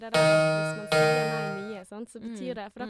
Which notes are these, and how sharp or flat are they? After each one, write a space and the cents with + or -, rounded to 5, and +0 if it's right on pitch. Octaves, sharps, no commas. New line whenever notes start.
D#3 +15
D#3 -5